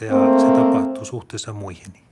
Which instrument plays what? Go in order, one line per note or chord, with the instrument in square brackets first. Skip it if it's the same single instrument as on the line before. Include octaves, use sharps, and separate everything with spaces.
[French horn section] A3 A#3 C4